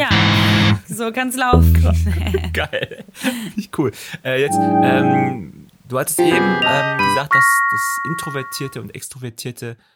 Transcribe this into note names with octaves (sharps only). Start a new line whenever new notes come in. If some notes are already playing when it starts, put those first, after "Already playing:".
G#2 E3
E2
G#2 F#3 D4 E4 G#4 G5
F3 F4 G4
F#2 C3 B3 G4 G#4
D#5 A5 F7
G2 B5 D#7
C#6 F6 A#6 B6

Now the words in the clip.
Ja, so kann's laufen. Geil. Nicht cool. Äh, jetzt, ähm, du hattest eben ähm, gesagt, dass das Introvertierte und Extrovertierte